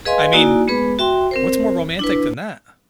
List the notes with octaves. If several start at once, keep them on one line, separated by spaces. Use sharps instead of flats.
G#4 B4 D#5 F5 G#5 C6
A#3 D#4 E4 F#4 D5 G#5
G#3 B3 G#4 B4 B5
F#4 E5 G5 C6
C4 A#4 C5
D4 E4 B4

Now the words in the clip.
I mean, what's more romantic than that?